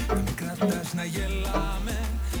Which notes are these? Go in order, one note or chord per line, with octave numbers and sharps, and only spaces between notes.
G2 B2 F#4 G4 A4
F#3 G#3 B3 G#4
D3 E3 D4 E4 B4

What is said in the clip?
Κρατάς να γελάμε.